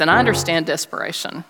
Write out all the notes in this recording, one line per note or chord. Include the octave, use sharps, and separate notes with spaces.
F#1 F2 C#3 F3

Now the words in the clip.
And I understand desperation.